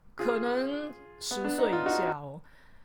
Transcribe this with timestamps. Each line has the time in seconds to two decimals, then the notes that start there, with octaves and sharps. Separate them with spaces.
0.19 F4 G#4
1.31 B3
1.44 D4
1.58 D#4
1.73 F4
1.86 D#4 F#4